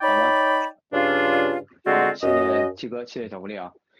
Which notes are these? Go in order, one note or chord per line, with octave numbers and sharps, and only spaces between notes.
D#4 C#5 D5 G5 B5
G2 C#3 D4 F4
D3 G#3 C4 F4 F#4
F#2 D#5